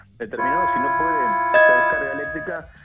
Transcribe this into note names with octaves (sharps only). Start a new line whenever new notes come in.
E4 F4 C#5
D#5 G#6